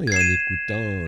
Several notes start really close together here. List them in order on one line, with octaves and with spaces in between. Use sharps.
G#6 C7 E7 D#7